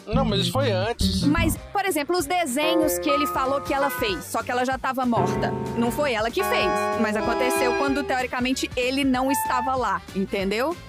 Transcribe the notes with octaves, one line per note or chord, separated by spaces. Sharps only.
F1 E3 A3
B2 F3
A2
G1 E2 F#3 G3
B2 F3 G3 C4
D1 A#1 F#2 A#3
F3
D#6
B4
G2 C3 F#3 G#3 A3
G#3 F#4 G#5
E4 G4 G#5
A5